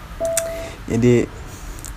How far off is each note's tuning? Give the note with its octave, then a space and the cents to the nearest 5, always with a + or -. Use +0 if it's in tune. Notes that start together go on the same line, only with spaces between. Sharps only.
E5 +5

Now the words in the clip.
Jadi